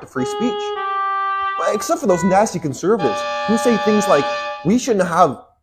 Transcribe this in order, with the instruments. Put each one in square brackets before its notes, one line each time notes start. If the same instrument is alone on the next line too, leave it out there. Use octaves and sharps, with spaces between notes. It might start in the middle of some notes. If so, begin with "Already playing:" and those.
[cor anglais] G#4
G4
B4
[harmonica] D5 G#5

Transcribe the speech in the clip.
to free speech. But except for those nasty conservatives who say things like we shouldn't have